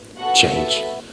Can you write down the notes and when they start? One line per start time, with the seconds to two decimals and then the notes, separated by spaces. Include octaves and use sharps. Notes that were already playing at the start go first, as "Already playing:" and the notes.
0.18 B3 F#4 A4 F#5
0.50 B3 F#4 A4 E5